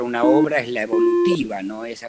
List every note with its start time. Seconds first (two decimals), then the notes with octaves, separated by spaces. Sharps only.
0.23 D#4
0.93 F4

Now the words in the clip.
una obra es la evolutiva, ¿no? Esa